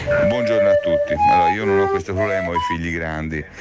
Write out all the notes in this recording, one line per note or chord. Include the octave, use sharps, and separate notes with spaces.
D5
G#5
G4
E5
B5